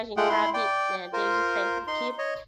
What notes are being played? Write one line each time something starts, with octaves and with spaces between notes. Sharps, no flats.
G#3 A3 F4 G#4 F#5 G5
E4 C6
D5 G5
F4 A#4 C5
D#4 C6
C#5 D#5